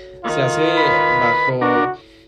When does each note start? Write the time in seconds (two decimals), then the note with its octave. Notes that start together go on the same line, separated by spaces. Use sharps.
0.24 D#3 F4
0.77 B4 B5
1.61 D4 F#4 A#4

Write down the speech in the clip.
se hace bajo